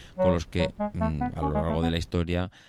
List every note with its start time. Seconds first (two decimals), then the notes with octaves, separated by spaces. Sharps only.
0.18 F#3
0.59 F#3
0.79 G#3
1.01 A3
1.20 B3
1.42 C#4
1.55 G#3
1.69 A3
1.82 B3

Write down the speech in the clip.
con los que mm, a lo largo de la historia